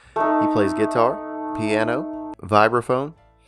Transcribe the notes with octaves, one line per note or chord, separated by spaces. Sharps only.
A3 D#4